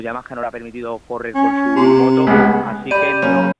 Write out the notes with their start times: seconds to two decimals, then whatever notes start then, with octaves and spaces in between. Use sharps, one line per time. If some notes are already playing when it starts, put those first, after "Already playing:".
1.34 C#4
1.76 C3
2.27 C#2 G#3 B3
2.91 G4 D5 B5 G6 D#7
3.22 F#3 A#3 C#4